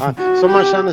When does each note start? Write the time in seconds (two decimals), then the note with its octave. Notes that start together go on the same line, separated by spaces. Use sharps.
0.18 F#4
0.47 G4